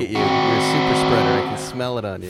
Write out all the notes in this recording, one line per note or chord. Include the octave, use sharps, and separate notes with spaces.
C4 F#4